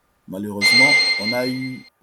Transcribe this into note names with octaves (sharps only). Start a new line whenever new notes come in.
C7